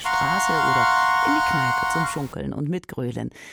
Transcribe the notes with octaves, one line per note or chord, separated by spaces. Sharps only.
F5 F#5 A#5 C6 C#6 F6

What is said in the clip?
Straße oder in die Kneipe zum Schunkeln und Mitgrölen.